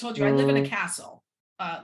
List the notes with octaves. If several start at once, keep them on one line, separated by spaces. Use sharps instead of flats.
C#3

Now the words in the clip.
told you I live in a castle, uh,